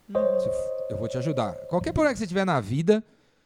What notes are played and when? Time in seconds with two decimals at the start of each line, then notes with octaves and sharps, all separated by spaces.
0.15 C5 C#5 D#5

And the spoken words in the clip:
Uhum. Se eu vou te ajudar. Qualquer problema que você tiver na vida,